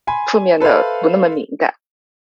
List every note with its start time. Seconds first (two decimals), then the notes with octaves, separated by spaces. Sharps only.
0.07 G#5 B5 C6
0.60 A4 B4 C5 E5 F5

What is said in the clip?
负面的不那么敏感。